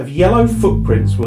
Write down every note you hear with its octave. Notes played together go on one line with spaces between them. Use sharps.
A#1
A2
G#1
G2